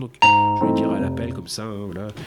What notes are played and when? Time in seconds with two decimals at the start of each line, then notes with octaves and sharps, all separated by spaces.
0.22 G#2 A#5
0.61 E3 A3 C4 D#4
0.98 F1